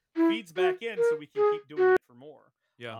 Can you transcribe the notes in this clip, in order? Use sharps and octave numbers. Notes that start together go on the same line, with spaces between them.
E4
F#4
A#4
G#4
F#4